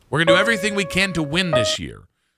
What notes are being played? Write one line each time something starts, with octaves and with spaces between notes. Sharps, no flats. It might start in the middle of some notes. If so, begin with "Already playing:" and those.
C#5
D#5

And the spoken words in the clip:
We're gonna do everything we can to win this year